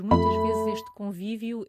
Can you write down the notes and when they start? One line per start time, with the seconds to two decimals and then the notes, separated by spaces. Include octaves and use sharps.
0.11 F2 A3 B5